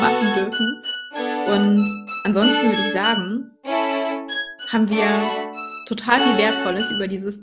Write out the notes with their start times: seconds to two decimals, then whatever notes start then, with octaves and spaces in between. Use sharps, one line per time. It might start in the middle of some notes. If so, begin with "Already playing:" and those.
Already playing: B3 F#4 A4
0.21 G#6
0.53 F#6
0.84 F#6
1.15 B3 D4 A4 G#6
1.47 F#6
1.78 E6
2.09 E6
2.41 D4 F#6
2.46 A4
2.72 G#6
3.04 F#6
3.66 C#4 E4 A4
4.29 G#6
4.60 F#6
4.92 A3 D4 F#4 A4 D6
5.23 B5
5.55 E6
6.17 C#4 F#4 A4 F#6
6.49 F#6
6.80 F#6